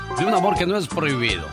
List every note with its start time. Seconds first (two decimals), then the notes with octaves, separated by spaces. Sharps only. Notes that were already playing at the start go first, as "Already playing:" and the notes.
0.11 F#4
0.18 F#5
0.27 F5
0.32 F#4 F#5
0.46 G#5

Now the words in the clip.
de un amor que no es prohibido.